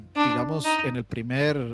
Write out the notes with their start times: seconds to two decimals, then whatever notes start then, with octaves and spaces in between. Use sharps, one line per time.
0.16 D4
0.65 D#4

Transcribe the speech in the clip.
digamos, en el primer,